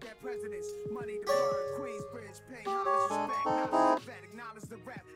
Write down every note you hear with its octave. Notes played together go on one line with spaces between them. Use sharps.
G#4
G4 C#5 D5
G4
G4 C#5
G#3 D4 A4 G#5
C#6
C4 D#4 A4
C4 D#4 E4 G#4